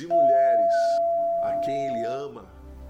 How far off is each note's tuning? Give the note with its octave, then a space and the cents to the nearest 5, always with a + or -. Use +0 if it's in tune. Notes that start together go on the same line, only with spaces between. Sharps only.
E5 +45